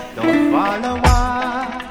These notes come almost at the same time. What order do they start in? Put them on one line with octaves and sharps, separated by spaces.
E4 E5 D4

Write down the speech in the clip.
Don't follow what.